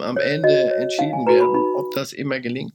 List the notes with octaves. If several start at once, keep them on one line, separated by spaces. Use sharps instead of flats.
C#5
F#4 D#5
C#5
D#4 F5
G#5
F#4 B4 A#5
B5
D#4 B5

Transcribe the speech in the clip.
am Ende entschieden werden, ob das immer gelingt.